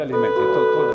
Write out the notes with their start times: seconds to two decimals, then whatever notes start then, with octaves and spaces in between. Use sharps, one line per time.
0.13 A4 B4
0.36 F#4
0.59 A4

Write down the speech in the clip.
alimento. Então todo